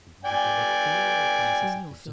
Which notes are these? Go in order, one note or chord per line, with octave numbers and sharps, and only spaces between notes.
D5 G5 G#5